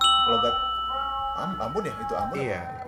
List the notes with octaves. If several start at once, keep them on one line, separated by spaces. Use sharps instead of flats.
E6 F#7